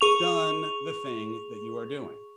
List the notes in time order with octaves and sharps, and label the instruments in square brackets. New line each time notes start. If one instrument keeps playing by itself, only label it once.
[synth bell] G#4 C#6 F7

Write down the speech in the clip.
done the thing that you are doing,